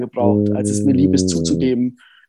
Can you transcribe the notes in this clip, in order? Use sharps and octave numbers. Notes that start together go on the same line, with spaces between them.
G#2
G#2
F#2
E2